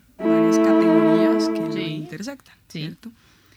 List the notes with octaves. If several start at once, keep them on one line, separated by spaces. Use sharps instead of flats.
A3 E4